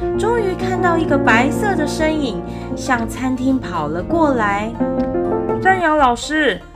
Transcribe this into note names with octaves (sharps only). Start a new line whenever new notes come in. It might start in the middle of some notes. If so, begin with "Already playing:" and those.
Already playing: F3 F4
A#2
F3
A#2 F#4
F#4
F3
F4
A#2
C#4
A#2 A#3
F3
F3
F3
F3
A#2
A2 C4
A2
A2
A2
F3
A2
A2 D#4
F3
A2
F3 C4
C4
F3
F4
A2
A4
A#2 A4